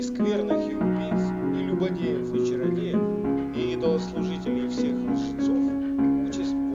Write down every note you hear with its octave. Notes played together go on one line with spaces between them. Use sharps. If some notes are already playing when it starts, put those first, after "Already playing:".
Already playing: B3
G#3
D#4
B1
B1
C#3
F3
B2
B2
F3
G#3
C#2
B2
B1
B1
B3
B3
C#2
C#4
C#4
C#2
C#4